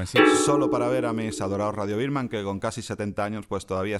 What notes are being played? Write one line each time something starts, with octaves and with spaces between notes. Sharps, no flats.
D4 D#4 F#4 G#4 A4 B4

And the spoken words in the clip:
solo para ver a mis adorados Radio Birman, que con casi 70 años pues todavía